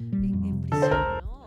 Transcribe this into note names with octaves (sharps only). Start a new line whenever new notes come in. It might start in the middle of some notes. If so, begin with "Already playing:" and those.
Already playing: A#2
G3
F2
C3
D3 A4
C5
E1 A#4